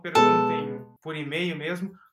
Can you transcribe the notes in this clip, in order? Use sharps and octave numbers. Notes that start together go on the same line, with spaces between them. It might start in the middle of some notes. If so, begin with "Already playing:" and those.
B2 G#3 B3 A4